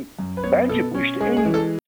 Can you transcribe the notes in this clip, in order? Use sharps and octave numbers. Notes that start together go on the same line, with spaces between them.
F#2
B4
B3 C#5
B2 A4
C#4
G#3 G#4
G#4
E3
A4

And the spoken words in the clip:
bence bu işte en